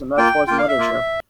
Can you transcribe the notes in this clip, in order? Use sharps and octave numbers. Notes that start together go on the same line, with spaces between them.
A#3 F4 G5
A#3 F4 G5
F5
E5
A#3 F4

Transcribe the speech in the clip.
and metaphors in literature.